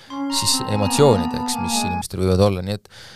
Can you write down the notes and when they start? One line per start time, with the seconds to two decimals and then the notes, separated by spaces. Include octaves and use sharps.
0.10 C#4 C6
0.30 A#5
0.51 C4 A5
0.71 G#5
0.80 B3 A#5
0.91 A#3 A5
1.11 B3 A5
1.31 B3 A5
1.52 A#3 G#5
1.73 G#3 G#5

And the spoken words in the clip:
siis emotsioonideks, mis inimestel võivad olla, nii et